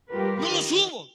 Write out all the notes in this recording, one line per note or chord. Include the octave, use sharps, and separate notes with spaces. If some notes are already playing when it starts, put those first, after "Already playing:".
G3 F4 G4 A#4 B4
D#3